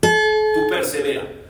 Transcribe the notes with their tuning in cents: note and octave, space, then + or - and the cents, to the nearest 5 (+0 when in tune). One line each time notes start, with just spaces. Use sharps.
A4 -40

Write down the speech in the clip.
Tú persevera,